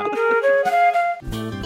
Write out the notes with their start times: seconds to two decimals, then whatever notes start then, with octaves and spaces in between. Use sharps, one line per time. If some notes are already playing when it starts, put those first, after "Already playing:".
Already playing: G#4
0.15 A#4
0.42 C#5
0.64 F#5
0.71 F5
0.93 F5